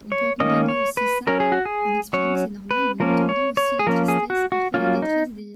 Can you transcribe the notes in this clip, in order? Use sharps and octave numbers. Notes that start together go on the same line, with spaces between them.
C#5
D#3 A#3 C#4 D#5
C#5
B4
F#3 C#4 A#4
G#4
F#4
G#4
F#3 C#4 C#5
B4
F3 A#3 C#4 A#4
C#5
C#5
G#4
F3 A#3 C#4 A#4
G#4
F#4
F#4
F#3 A#3 C#4 F4
D#4